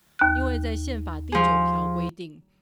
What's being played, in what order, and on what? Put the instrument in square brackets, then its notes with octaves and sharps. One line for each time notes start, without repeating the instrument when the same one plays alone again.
[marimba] D#2 F#6
[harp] F3 G#4